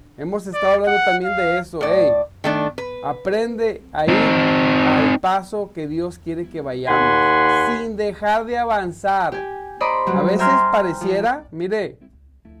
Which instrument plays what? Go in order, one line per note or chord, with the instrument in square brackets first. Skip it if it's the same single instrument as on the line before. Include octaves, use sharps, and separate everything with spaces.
[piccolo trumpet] D5
F#5
F5
[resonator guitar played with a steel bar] A2 D5
D#3 A3 D4
B4
[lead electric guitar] C4 D#4
[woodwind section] D#2 F#5 G#5 B5 C6
[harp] G4 G#5
C5 D5 D#5 A#5 B5
G2 F#3 G3
E5 G5 G#5 A#5 C6 F6
F3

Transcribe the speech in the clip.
Hemos estado hablando también de eso. Hey, aprende a ir al paso que Dios quiere que vayamos, sin dejar de avanzar. A veces pareciera, mire,